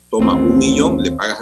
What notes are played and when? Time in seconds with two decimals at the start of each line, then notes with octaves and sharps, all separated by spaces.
0.19 A1 D#2 C4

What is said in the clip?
toma un millón, le pagas